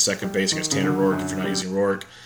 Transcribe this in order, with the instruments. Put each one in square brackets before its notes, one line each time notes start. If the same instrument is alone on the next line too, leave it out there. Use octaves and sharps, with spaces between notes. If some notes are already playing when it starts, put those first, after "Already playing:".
[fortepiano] G3
D#3
[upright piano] C#3
[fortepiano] G#1 [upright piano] D3
[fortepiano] F#2
G3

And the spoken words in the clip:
second base against Tanner Roark. If you're not using Roark,